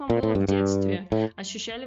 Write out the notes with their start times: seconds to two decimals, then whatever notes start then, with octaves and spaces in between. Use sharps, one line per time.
0.10 A#2
0.23 A2
0.35 G2
0.48 G2
1.12 A2